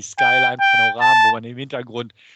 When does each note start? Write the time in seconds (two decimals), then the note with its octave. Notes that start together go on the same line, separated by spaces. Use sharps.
0.19 G5
0.60 G5
1.01 A5